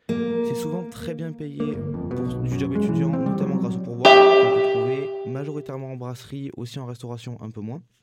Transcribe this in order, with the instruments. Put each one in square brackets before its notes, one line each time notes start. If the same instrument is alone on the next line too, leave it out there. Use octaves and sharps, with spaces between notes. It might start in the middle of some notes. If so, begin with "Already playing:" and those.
[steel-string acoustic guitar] A#3
[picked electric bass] A#3
G1
F2
B2
B1
F#2
G#3
E3
C4
G3
F#3
[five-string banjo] G4 E5